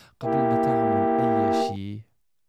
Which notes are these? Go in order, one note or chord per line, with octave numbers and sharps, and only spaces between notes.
A#3 E4 G4